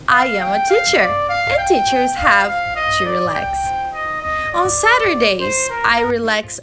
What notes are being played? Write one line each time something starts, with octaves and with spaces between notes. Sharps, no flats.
F5
G5
F5
D5
F5
G5
F5
F5
D#5
D5
G5
D#5
D#5
D5
C5
A#4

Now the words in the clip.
I am a teacher and teachers have to relax. On Saturdays, I relax